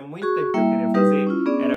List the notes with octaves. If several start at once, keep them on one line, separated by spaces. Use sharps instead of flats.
F#4 G#4 C#6
G3 A#3 E4 E5 G5
G3 D#4 G4 B4 D#6
C#4 E4 F4
B3 C#4 D4 G#4 D5